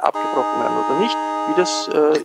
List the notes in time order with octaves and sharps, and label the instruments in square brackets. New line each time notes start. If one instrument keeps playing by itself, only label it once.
[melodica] D#4 G#4